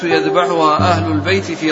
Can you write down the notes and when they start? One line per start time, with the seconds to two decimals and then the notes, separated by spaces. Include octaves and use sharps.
0.11 G4
0.79 G2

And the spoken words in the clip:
يذبحها أهل البيت في